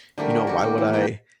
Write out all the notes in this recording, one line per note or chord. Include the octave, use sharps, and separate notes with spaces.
D3 G3 A3 A#4
A#4
F#4 G4
A#3
E3
A#3 G5